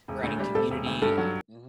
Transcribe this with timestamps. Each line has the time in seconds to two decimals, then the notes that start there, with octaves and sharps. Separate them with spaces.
0.08 E1
0.23 D2
0.39 G3
0.55 C3 A4
0.70 E1
0.86 D2
1.02 G2 A4
1.17 F#3